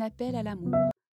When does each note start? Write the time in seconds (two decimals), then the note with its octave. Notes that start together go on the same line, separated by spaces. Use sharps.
0.11 C2
0.28 A#2 F3
0.46 D#2
0.65 C#3 F#3 B3
0.73 E5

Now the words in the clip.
appel à l'amour,